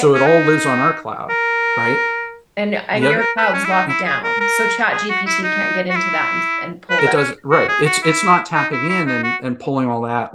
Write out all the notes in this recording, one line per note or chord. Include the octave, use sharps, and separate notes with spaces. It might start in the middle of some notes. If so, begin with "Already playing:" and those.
C#4
D#4
A#4
B4
A#4
B4
C#4
E4
D#4
E4
G#4
A#4
A#4
G#4
F#4
E4
D#4
F#4
E4
B4
A#4
C#4
F#4
G#4
F#4
E4
D#4
E4
E4
D#4
F#4